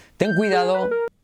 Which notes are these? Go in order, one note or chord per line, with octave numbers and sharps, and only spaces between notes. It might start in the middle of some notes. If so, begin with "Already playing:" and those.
G6
G#4
B4
A#4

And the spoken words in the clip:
ten cuidado